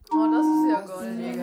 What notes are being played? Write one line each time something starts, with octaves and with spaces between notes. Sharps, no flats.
D#4